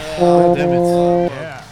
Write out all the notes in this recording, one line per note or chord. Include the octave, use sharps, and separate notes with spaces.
F3
F3